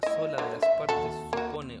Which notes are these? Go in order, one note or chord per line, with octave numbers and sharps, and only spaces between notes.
E4 D#5
D3 F#3
E5
F#4 A4
A#3 F#4